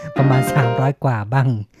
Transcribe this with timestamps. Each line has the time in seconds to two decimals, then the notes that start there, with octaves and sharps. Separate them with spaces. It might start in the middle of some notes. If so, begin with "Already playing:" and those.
Already playing: D5
0.16 A#2 G3 D4 F4 D#5
0.32 F5
0.47 C5
0.62 A#4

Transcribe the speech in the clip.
ประมาณ 300 กว่าบ้าง